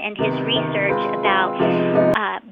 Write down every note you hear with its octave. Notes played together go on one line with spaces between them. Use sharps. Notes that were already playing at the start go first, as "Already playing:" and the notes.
C3 D#3 B3
C3 D#3 B3
G#3 C4 F4 B4
G#3 C4 F4 B4
C3 F3 G#3 B3 D#4
C3 F3 G#3 B3 D#4